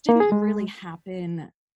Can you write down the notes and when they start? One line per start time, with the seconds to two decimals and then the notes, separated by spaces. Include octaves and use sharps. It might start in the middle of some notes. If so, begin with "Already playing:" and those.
0.09 A#3
0.20 G#4
0.32 G#3